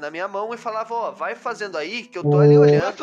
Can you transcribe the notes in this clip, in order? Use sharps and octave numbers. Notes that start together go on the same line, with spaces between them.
D3